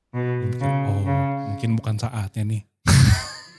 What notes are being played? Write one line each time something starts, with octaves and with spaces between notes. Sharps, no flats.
B2
C#3
C#3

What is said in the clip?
Gue mikir, oh mungkin bukan saatnya nih.